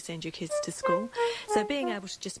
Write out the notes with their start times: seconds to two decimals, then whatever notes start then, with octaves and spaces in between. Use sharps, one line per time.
0.51 D5
0.84 C5
1.17 A#4
1.49 G#4
1.82 F4